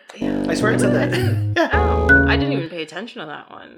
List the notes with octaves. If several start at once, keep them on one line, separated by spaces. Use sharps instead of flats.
G1
B2
G#2
A1 D#2 G#4
C#3 F#6